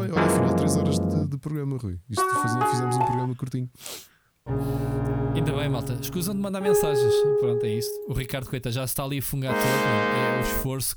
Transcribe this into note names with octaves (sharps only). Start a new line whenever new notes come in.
F#2 E3 F3 G#3 A#3
F#4
D4
G#4
A5
A#1 C#3
G4 G#4
G#3 A#3 D#4 C5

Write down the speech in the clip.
bem, olha, afinal, três horas de, de programa, Rui. Isto fazia, fizemos um programa curtinho. Ainda bem, malta. Escusam de mandar mensagens. Pronto, é isso. O Ricardo Coita já está ali a fungar todo. É o esforço